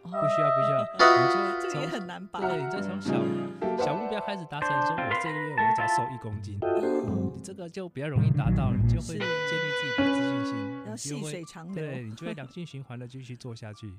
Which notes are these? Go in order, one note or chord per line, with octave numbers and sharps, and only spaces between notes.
D#5 E5
F4 F#4 B4 D#5 E5 F#5
F#4 E5 F#5 A#5 F6
G2
A2 C#3 F3 G3 D#4 G#4
F#3 A#3 G4 A4 E5
B4 C5 D5 E5 F#5 A5
D4 C5
C4 F4
A#4 B4 F5 B5 C6
B4 A#5 B5
A3 A#4 A5
E4 F4 A5 B5
G2
F4 F#4 A4 D#5 E5 G5
D4 F#4 G4 A4 C5
G2 F#3 G#3 C4
A2 C3 D#3 G3
D3 F3
A#1 D#3 E3 F#3
G1 G2 B2
A#1 A#2
B4
C#4